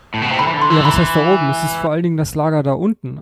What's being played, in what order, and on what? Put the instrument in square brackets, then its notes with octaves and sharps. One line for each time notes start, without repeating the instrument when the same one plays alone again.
[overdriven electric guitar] A2
B2
C3
[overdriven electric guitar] D3 [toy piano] B5
[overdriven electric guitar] E3
D3
[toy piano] C6
[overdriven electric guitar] E3
[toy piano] B5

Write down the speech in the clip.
Ja, was heißt da oben? Es ist vor allen Dingen das Lager da unten.